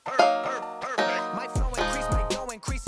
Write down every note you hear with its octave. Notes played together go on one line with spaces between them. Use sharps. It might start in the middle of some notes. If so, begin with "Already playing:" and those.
F#3 A#3 D#4 F5
F#3 A#3 D#4
F3 G#3 D#4